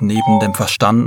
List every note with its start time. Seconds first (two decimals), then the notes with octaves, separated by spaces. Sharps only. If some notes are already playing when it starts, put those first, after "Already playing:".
0.16 G5
0.21 A#5
0.27 C#5
0.32 A5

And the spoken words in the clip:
neben dem Verstand